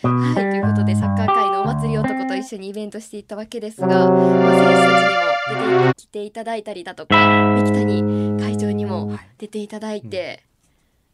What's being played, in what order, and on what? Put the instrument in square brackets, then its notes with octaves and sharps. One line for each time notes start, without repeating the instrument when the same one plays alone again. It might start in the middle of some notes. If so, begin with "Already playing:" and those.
[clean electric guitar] B2
G3
G#2
G2
G4
D2
C4
[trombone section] C3 F#3
[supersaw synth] D5 F5
C3 F#4
[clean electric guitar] G#2 E5 B5